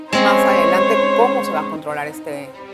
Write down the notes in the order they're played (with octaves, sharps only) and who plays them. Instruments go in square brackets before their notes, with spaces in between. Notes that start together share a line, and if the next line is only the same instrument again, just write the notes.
[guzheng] G#3 C4 C#4 [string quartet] C5 C#5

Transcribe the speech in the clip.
más adelante cómo se va a controlar este